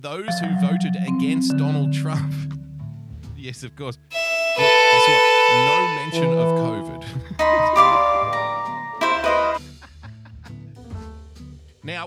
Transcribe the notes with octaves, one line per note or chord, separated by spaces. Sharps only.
F3
F#3
C4
D3
E5
A4 B4
E3
D#4 B5 C6
G4 D5 F5 C6
A#5
E4 C5 F5
B4 D#5 F5